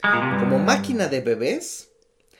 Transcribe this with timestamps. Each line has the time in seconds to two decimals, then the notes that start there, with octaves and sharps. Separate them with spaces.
0.04 G#3
0.13 A#2
0.22 C3
0.31 G2